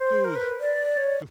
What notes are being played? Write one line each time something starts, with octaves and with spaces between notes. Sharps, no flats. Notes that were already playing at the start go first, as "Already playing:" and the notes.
Already playing: C5
A#4
B4
D5
C#5